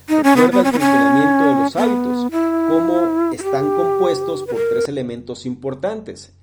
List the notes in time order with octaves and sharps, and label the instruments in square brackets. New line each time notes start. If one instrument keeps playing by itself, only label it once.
[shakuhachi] D#4
C#4
B3
B3
C#4
B3
C#4
B3
E4
E4
G4
B4
A#4